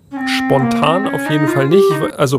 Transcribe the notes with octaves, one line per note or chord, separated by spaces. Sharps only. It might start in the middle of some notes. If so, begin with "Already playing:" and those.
C#4
C4
A#3
C4
C#4
D#4
F4
G4
D#4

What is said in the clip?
Spontan auf jeden Fall nicht. Ich, also